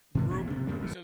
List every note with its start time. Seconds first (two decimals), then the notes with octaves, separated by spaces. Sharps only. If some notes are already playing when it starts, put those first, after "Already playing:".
0.15 B2 D3 G#3
0.29 A#1 E2 A2 D4
0.51 C3
0.67 E2 C#3 G3 A#3
0.80 E1 C2 B2